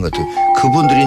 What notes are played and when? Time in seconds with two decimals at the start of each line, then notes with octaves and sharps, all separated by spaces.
0.13 F4 G#5
0.37 G5
0.48 F4
0.60 G5
0.83 B4 G5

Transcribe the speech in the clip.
것 같아요. 그분들이